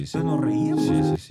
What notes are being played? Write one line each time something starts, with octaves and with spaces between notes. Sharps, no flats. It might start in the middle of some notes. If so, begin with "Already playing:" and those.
C4 G#4 G#5
D#4
D#4
D#3
C4 G#4 G#5
F4 F5
D#3 G4 G5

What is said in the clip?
Entonces nos reíamos.